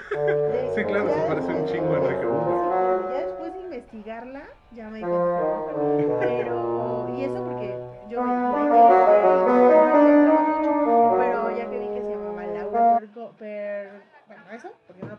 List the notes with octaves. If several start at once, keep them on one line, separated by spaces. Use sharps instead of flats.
D3
F#2
G#2
F#2
F2
F#2
F2
F#2
A#2
F3
F#3
F3
D#3
D3
B2
A#2
B2
B3
D4
A#3
F#3
G#3
F#3
B3
D#4
D4
D#4
D4
A#3
F#3
G#3
A#3